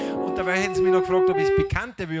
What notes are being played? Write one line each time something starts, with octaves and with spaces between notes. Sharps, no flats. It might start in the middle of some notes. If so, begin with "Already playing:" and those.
Already playing: G#2 F3 A#3 C#4
F#4
F#4
G4